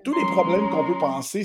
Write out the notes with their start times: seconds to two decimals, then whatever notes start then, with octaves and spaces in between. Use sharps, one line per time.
0.13 F#3 G#3 C#4 A#5 C6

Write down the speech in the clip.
tous les problèmes qu'on peut penser.